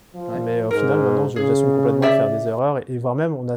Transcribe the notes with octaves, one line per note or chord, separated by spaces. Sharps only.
F3
G#2 A#4
C#3 G#4
G4 D5 E5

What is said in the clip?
Mais au final, maintenant, j'assume complètement de faire des erreurs et, voire même, on a